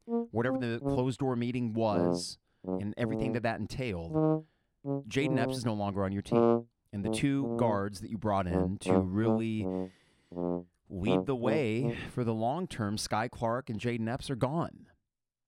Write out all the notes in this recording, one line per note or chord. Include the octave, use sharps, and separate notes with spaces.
A#3
C4
C#3
F2
F#2
A2
D#3
C#3
C3
A#2
A2
A#2
F#2
F#2
A2
F#2
F2
F#2
A2
A#2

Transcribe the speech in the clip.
whatever the closed door meeting was, and everything that that entailed, Jayden Epps is no longer on your team. And the two guards that you brought in to really lead the way for the long term, Sky Clark and Jayden Epps, are gone.